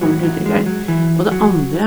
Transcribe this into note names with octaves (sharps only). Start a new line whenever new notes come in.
A2 E3 F#3
F#3
G#3
F#3
E3
F#3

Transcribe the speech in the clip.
kommer til uttrykk her? Og det andre